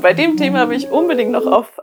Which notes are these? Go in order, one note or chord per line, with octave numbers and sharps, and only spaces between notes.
E3
D#4
F#3
D#4
C#4
C#5
G#4
B4
A4
C4